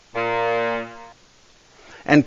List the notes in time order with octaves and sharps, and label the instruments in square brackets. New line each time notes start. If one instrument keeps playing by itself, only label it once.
[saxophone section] A#2